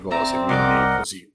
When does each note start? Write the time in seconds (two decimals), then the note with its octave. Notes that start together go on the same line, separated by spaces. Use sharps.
0.11 C4 D5 E5 A#5
0.49 C2 A#4 D5 D#5 F#5 C6 D6